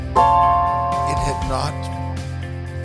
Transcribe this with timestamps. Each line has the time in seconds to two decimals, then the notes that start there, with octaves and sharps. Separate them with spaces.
0.16 C#5 F5 A5 C6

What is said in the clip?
it had not